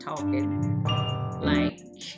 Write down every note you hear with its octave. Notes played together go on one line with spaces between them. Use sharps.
G2
A2 C#3 F3
F1 D6 F7
E2 F3 A3 D4 F#4